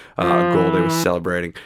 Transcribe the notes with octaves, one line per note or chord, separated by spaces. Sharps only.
F3
E3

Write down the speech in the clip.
uh, a goal. They were celebrating.